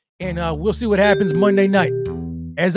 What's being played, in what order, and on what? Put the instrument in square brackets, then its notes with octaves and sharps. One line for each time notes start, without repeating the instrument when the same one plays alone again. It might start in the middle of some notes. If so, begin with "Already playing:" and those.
[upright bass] D2 A3
[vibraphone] G4
[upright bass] C3 B3
B2 D#3
E2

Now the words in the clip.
and uh, we'll see what happens Monday night. As